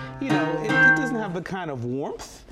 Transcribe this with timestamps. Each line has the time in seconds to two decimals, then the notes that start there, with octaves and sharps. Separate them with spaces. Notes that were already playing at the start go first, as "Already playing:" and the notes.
Already playing: C3
0.29 D#3 D#4
0.69 D#3 C4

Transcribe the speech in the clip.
you know, it, it doesn't have the kind of warmth.